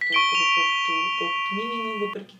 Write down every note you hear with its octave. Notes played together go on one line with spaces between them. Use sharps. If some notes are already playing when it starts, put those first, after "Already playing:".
B6
C#6 D7 G7
F7